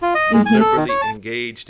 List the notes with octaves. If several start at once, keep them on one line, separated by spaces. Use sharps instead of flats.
F4
D#5
G#3
G#5
A4
D#3
C#5
A5